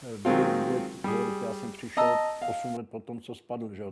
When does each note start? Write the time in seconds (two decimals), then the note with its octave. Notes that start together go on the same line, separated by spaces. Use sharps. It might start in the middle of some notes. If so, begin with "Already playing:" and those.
0.25 D#3 F#3 G#3 C4 F4
1.04 G3 G#4
1.97 D#5 A5 A#5 E6
2.42 F5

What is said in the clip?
byly vidět, že jo, já jsem přišel 8 let po tom, co spadl, že jo,